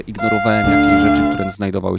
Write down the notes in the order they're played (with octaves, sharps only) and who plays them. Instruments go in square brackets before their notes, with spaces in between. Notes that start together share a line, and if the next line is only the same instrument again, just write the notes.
[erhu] F5
[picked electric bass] D2 D3